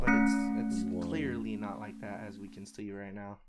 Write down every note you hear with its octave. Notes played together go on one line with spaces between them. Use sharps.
A3 C#4 C#7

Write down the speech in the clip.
but it's it's clearly not like that as we can see right now.